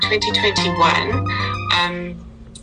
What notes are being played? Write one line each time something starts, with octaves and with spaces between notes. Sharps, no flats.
G2 D6
A#5
G2
A5
F3 C6
C6
F3
G2 D#6
D#6
G2 D6
D#6